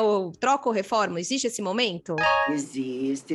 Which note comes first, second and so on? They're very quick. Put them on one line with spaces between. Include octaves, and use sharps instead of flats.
G#5 D#5 A#5 C#5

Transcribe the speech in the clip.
ou troco ou reformo? Existe esse momento? Existe,